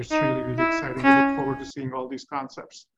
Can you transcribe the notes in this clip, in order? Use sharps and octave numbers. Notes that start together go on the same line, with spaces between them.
D#4
E4
C#4